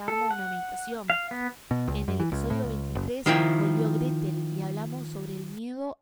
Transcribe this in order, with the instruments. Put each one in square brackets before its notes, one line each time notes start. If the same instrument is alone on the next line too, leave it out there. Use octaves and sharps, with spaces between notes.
[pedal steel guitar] A4
F#5
F5
B3
[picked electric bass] B2
C#2
F#2
E3
C#2
A2
C#2
F#1
[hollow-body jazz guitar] D#3 F3 E4 G5